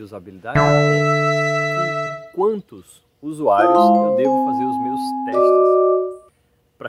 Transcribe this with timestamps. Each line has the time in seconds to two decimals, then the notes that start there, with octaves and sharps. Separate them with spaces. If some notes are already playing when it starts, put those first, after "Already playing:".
0.55 D3 E5
3.58 E4 F4 C5 F5 A5 D#6
3.75 G#3 E4 F5 C6
3.95 C5
4.24 C4 G#5
5.32 F#4 D5 D#5 D6